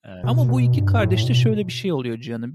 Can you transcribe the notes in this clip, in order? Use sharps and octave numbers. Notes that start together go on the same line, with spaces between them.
B2
B2
G2
A2
B2